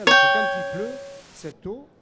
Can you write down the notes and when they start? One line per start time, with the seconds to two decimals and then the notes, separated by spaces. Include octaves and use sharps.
0.07 C#5 G5